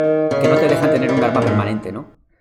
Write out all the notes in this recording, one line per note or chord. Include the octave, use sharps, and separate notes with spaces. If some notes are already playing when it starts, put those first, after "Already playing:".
Already playing: D#3
C#3
D#3
G3
E3
D#3
D#3
G3
D#3
E3
A#2
G2
G#2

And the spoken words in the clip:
que no te dejan tener un arma permanente, ¿no?